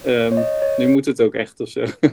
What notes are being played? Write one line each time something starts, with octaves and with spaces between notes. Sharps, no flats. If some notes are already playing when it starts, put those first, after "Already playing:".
Already playing: C#5
C#5
D#5
C#5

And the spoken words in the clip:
Ehm, nu moet het ook echt of zo.